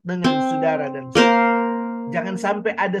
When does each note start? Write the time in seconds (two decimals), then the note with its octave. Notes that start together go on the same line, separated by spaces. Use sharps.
0.24 C4
1.15 A#3 A#4 C5 F5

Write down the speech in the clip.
dengan saudara dan saya. Jangan sampai ada